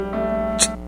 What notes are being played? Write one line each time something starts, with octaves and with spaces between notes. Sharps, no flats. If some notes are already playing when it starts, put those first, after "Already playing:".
Already playing: G3
A3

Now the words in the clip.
这